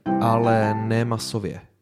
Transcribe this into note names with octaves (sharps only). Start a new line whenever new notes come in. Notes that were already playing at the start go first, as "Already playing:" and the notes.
C2 C3 E3 G3 C4 G5
A5
G5
A5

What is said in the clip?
ale ne masově.